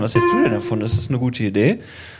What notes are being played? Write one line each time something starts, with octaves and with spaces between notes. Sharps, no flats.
F4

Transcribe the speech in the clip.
Was hältst du denn davon? Ist das eine gute Idee?